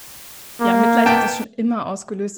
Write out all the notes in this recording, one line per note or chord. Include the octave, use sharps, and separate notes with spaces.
A#3
B3 G5 A5